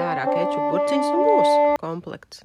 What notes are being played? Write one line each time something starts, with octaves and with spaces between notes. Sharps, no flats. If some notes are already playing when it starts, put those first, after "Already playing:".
Already playing: C4
D4
D4
D4